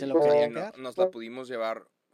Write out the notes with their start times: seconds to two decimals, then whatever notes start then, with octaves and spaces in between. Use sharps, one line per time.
0.14 E3
0.19 D3
0.98 F#3